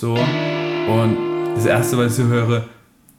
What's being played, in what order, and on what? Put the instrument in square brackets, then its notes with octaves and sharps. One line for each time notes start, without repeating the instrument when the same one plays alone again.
[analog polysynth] D#3 D4 [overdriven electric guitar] F4 E5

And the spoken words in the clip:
so. Und das Erste, was ich so höre,